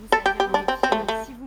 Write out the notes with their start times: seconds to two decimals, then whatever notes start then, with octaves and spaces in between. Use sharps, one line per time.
0.12 A4
0.26 G4
0.40 G4
0.54 D4
0.68 C4
0.83 C4
0.92 A3
1.08 A3